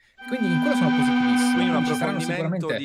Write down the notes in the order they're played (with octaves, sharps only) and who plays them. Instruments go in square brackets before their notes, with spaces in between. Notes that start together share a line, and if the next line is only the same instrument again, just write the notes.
[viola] B3 G5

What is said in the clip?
Quindi in quello sono positivissimo. Quindi, Quindi un approfondimento sicuramente...